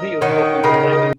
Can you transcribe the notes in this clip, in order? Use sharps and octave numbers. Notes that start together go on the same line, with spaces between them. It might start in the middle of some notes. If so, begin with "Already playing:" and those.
Already playing: A#4 D#5
D#3 C#5 F#5
C#3 A#4 D#5
A#4 D#5